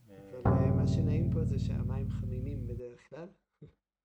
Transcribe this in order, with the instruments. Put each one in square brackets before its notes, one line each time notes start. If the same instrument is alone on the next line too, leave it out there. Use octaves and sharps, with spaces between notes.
[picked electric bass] A1 F#2 C3